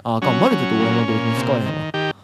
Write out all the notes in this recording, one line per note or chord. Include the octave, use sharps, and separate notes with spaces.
F#3 C#4
F#3
A#2
A#2
C3
D#3
D#3 G4